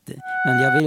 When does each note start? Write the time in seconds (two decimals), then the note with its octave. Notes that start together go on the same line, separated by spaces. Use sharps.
0.21 F#5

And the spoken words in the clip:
Men jag vill